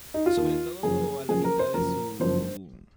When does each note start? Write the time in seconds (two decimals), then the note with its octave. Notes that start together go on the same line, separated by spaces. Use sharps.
0.14 D#4
0.26 F4
0.37 D#2 D#3
0.83 F#1 F#2 F3 G#4
1.29 F#1 F#2 F3 G#4
1.44 A#4
1.59 C5
1.74 F#1 F#2 F3 A#4
2.20 F#1 F#2 F3 C5